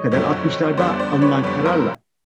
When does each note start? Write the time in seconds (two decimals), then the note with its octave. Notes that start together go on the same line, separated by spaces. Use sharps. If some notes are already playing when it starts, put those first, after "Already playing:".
Already playing: C#5 D#5
0.12 F2 D3 F#3 A3 C4
0.77 F2 D3 G3 B3 D4 C5 D5
1.00 C5 D5
1.22 B4 C#5
1.43 F2 D3 G3 B3 D4 B4 C#5
1.65 A#4 C5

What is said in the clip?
kadar 60'larda alınan kararla